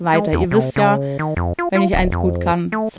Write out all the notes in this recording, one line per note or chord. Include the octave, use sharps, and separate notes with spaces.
G#3
E2
C3
C#3
D#3
F2
F4
F4
D1
F2
A3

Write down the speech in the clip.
weiter. Ihr wisst ja, wenn ich eins gut kann, ist